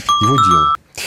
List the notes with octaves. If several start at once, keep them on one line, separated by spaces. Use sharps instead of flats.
D6
D6
E6
D6